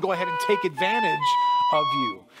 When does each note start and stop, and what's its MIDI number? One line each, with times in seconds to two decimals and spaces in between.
0.15 0.65 71
0.78 1.16 81
1.21 1.72 83
1.74 2.10 85